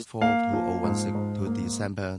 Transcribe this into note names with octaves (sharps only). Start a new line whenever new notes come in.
A#3 F5
F3
G#2
G#2
A#3